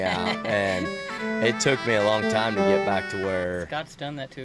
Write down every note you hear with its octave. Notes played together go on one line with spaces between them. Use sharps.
A3 F#4
E4
D5
C#5
G3 C#5
A4
A3 B4
G4
A4
G4
E4
A4
G4
G4
A3 G4
F#4
G4
G3 A4
F#4
D4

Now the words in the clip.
out, and it took me a long time to get back to where Scott's done that to